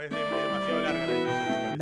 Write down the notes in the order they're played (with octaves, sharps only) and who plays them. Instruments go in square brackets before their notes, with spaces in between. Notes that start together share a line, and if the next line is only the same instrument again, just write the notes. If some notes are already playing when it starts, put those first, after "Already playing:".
[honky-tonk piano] A3 [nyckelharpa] D5
[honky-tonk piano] E4 G4 C5
G3
B3 E4
[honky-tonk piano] E3 [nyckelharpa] E5
[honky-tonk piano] B3 F#4 B4
[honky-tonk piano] B2 [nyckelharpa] G5
[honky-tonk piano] A3 E4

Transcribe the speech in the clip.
Es, de- es demasiado larga la discusión, me parece.